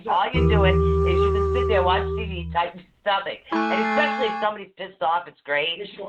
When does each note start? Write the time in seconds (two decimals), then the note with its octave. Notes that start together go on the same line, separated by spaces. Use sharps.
0.34 D#2 E3 G4
3.52 A3 E4 G#5 A5 C#6 D6 F#6
3.84 A6 C7